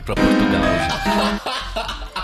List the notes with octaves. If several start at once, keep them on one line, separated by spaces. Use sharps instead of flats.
F3 G3 G#3 B3 C4 D#4
G#1 E4 D#5 D#6 G#6
G5
G3 G#3 E4 A#5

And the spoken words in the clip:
pra Portugal, gente.